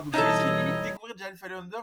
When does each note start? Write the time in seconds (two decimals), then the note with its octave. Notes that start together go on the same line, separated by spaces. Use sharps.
0.14 B2 E3 G3 D#4 E4 A4 C#5 D#5